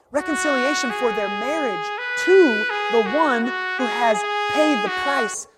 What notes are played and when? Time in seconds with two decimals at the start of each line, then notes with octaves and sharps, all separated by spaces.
0.18 F#4
0.90 G#4
1.98 B4
2.70 G#4
3.06 F#4
3.43 F#4
3.79 G#4
4.14 G#4
4.87 F#4